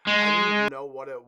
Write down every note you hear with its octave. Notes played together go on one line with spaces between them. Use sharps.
G#3